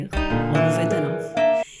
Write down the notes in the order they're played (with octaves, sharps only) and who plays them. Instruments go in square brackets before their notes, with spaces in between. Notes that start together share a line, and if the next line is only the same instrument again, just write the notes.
[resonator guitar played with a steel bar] G3 D#4
[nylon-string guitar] A#2 D3
[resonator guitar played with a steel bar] E3
[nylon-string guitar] G#4 A#4 D5
[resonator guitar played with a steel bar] A#3 E5 [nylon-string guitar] D4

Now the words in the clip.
erro, ou 99.